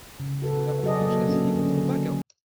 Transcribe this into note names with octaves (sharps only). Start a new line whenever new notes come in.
C#3
F#4 A4 B4
F#3 F#4 G#4 A4 D5 D#5
F#3 A#3 A4
F#3 C#4 D4
D3 C#4